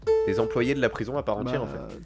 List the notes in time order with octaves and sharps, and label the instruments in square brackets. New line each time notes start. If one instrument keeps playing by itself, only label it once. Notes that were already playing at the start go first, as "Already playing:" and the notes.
[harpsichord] A4